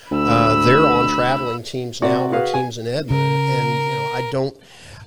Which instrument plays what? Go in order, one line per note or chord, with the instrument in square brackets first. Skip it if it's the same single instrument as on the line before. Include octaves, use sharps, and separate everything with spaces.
[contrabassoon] D2 [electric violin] B5 E6
[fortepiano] C3 F#4 D5
F#4 G#4 B4 F5
G#5
[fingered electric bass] C#3 [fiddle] A#4